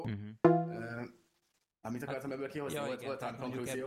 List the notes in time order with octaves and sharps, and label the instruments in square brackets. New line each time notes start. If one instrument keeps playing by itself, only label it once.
[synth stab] E3 F4